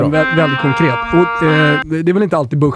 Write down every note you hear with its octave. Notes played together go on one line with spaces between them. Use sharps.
C4
C4
A#3
A#3
C4